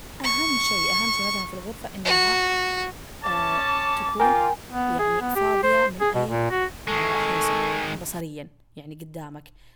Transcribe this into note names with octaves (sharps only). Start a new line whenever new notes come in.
C#6
F#4
C#4 A5 D6
F4 A#4 G5 G#5
B3
G#4
B3
G4
C5
G#4
B2
A#2
F#4
D#3 G#3 A4 G#5 C#6